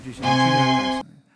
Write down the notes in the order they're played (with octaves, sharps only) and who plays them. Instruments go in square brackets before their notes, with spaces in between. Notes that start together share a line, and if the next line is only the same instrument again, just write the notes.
[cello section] C3 [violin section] C4 G#5 C6